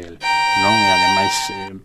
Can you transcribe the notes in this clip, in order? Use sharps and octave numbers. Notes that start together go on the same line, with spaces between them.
G5 A#5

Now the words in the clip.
él non? E ademais eh,